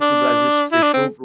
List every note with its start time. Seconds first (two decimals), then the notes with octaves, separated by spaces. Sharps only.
0.01 D4
0.72 E4
0.83 D4
0.94 C4